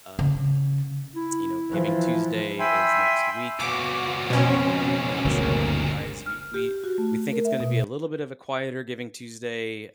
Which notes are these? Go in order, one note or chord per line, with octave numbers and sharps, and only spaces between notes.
C#3
E4
E3 F3
E5 G5 G#5 B5 C6
C#2 A#2 B3 F#4 D6
F2 B2 C4 C#4
G1 D2 D3 A#3 C4 A#4
F6
G4
F#4
A3
A#4
E5
B2